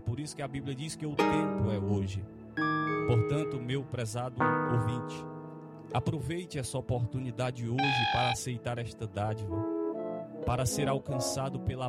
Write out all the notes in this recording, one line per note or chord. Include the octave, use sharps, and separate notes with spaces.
G3 D#4 G#4 A#4
D#3 D6 G#6
G#4 C#7
D#3 B3
G5 G#5
E4 G#4
F3 A3 E5
D#3
G#3 C4 F4
C4 C#4 F4 C#5 D#5 E5
F#3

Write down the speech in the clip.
por isso que a Bíblia diz que o tempo é hoje. Portanto, meu prezado ouvinte, Aproveite essa oportunidade hoje para aceitar esta dádiva, para ser alcançado pela